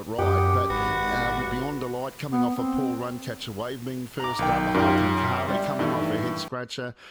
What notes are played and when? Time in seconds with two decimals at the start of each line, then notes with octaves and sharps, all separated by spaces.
0.18 F#2 G4 F#5 G5 D6 D#6
0.70 G#1 F#4 B4
2.31 B3
2.50 C4
4.20 A#5 D6
4.39 B1 D#3 G5
4.74 F#2 D#3 F4 G4
5.48 G3 E4
5.79 G2 D#3 E3 A3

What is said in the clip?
right, but uh, with Beyond Delight coming off a poor run, Catch a Wave being first up, Hurricane Carly coming off a head scratcher,